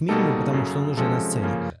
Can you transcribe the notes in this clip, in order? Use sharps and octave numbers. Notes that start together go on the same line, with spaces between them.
B2 G3 A#3 D#4 A4
F#2 C#3 F#3
C3 F3 G#3 C#4 A4
C#3 F3 A#3 C#4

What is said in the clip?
минимум, потому что он уже на сцене. Да.